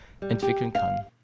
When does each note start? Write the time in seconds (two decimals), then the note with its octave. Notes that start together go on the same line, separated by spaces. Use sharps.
0.22 G3
0.42 G4
0.75 F5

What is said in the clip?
entwickeln kann.